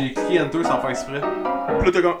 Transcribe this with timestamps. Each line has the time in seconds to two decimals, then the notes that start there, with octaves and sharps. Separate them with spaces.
0.16 D4 D#4 G#4 B4
0.63 B3 C#4 D#5 F#5 A#5
0.96 E5
1.22 D#4 F#4 G4 D#5 E5
1.45 C4 C#4 F5 B5 D6
1.68 G#1 C#2 A3 A#4 B4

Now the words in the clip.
J'ai cliqué Enter sans faire exprès. Puis là, t'as comme...